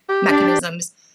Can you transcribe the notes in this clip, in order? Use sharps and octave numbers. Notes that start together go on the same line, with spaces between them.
G4
D4